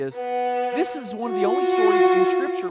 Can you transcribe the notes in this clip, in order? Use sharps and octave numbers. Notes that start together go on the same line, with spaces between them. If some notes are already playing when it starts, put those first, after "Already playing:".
B3
F4 F#4